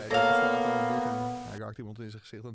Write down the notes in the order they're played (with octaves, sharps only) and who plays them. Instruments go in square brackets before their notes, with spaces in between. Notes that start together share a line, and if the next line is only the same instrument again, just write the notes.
[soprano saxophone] A#3 [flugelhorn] B3 [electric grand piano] A4 C#5 [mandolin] F5 A#5